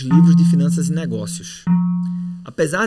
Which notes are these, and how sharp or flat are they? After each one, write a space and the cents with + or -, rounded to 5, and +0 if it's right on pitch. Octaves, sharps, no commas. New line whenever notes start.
F3 -30
F3 +25